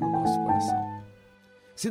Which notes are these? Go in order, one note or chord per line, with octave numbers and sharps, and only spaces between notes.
E3 G#5
G5
A3 F#5 G#5
G#2 G5 A5
F#5